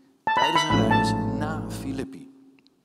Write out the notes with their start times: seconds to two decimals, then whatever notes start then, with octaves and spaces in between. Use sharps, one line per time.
0.27 A5
0.37 B5
0.42 A#5
0.56 B5
0.70 A1 G#2 F3 A3 C#4 B5
0.91 A5